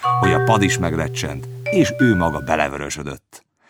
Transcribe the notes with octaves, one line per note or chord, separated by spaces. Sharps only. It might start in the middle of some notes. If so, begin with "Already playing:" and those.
B2 F#5 C#6
G4 A#6
D5
F#6